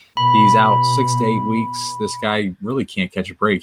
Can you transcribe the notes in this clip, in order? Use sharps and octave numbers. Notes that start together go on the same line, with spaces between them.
B2 B5